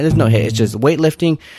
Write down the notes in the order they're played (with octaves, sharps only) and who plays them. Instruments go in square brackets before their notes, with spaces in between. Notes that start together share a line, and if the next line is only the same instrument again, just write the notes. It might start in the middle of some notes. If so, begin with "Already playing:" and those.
[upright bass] A2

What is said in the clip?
There's no HIIT. It's just weightlifting